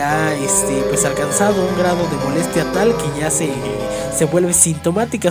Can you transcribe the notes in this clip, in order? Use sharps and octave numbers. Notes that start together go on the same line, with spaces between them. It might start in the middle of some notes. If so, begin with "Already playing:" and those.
G#2 C5 D5
G3
G3
G#2
G#3 C#5
D5
F3
C#5
G2 D5
G#3 B4 C#5
A4
G2 F#4 G#4
F#4
G2 F4 G4
F4
G2 E4 F#4
G2 D4 E4
C4 D4 E4
C4 E4 F#4
E3 F4 G4
E3 G#4 A#4
C#3
D#2
D#2
C#3
G#2
A3
C#4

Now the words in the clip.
ha este pues alcanzado un grado de molestia tal que ya se, se vuelve sintomática.